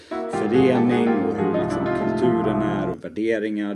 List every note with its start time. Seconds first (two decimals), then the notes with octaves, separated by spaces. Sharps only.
0.11 A#3 E4 F#4
0.33 G#2 F4 G4
0.54 F3 F#4 G#4
0.74 G#2 G4 A4
0.91 F#4 G#4
0.96 A#3
1.07 F4 G4
1.17 G#2
1.38 F3 F#4 G#4
1.54 D#4 F4
1.59 C2
1.70 D4 E4
1.80 C3
1.85 D#4 F4
2.01 A3
2.22 F3
2.43 C2
2.64 F3